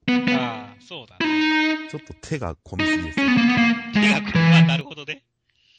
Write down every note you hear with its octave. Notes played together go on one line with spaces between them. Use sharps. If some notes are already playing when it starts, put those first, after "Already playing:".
B3
B3
E4
D#4
D#4
C#4
B3
A#3
B3
A#3
G#3
E3